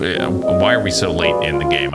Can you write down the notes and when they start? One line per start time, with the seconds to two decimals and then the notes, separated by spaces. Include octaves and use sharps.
0.12 F2 A#2 F#3 C4
0.42 E3 G#3 C4 D5 D#5
0.81 A1
1.21 F#3 G#3 F4 G#4 B4 D5
1.52 F4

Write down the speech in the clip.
Uh, Why are we so late in the game?